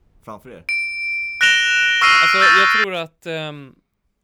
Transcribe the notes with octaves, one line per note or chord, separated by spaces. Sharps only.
D7
F#6 A#6 D7 E7 F7 G7
C#6 E6 F6 A#6 C7 D#7
E6 G6 A6